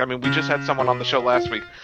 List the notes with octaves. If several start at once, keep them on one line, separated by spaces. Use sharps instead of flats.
C#3
B2
F4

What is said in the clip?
I mean, we just had someone on the show last week